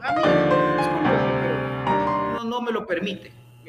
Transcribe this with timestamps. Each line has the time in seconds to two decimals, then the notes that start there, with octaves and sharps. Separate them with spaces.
0.08 F5
0.16 D#5
0.23 D#2 D3 F3 D5
0.51 C5
0.78 G#5
1.05 D2 C3 G3 C4
1.86 D#2 D#3 G3 D4 A#5
2.07 C6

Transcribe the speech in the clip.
A mí, discúlpenme, pero no, no me lo permite.